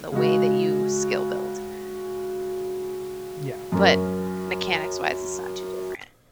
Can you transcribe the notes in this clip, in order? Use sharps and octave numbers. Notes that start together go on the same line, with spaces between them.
C#3 G#3 F#4
F#2 F#3 C#4 A#4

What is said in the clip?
the way that you skill build. Yeah. But mechanics wise, it's not too different.